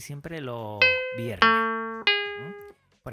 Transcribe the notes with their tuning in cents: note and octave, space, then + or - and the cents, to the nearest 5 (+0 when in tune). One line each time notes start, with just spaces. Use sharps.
C5 -40
A3 +35
G#4 -30